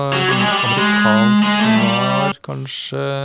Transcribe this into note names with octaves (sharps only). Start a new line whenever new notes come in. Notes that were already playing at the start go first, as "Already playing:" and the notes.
F#3
G3
G#3
G3
G#3
G#3
A3
G3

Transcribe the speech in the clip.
sånn amerikansk pinot noir, kanskje.